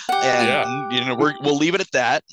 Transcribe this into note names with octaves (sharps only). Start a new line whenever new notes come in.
G4 F#5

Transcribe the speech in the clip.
and Yeah. you know we're we'll leave it at that.